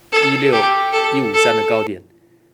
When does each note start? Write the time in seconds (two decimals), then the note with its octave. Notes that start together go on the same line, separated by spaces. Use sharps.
0.12 A4
0.52 G4
0.93 A4
1.34 A4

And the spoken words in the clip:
一六一五三的高点。